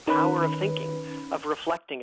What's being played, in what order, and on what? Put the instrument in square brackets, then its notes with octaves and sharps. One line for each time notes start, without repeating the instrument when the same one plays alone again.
[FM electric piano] D#3 C#4 B4